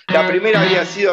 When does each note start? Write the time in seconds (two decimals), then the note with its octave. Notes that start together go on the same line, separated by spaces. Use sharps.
0.10 F#3
0.55 E3
0.64 F#3